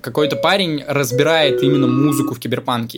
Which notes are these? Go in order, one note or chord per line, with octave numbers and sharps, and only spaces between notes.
C#5
B4
F#4
F4
D#4
C#4
C#4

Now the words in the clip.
Какой-то парень разбирает именно музыку в киберпанке.